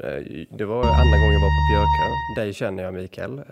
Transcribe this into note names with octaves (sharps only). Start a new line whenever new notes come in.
D2 A#5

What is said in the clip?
Eh, det var andra gången jag var på Björkö. Dig känner jag Mikael.